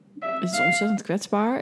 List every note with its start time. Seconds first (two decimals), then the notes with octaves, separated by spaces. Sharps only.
0.22 E5
0.53 F5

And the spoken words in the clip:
Het is ontzettend kwetsbaar.